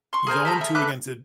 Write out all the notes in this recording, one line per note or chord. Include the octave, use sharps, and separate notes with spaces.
C6 C#6
G#4 A#4 C5 G#5
G4 A4 A#5 B5
E5
A3 B4 D6 F#6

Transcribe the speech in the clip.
He's 0 2 against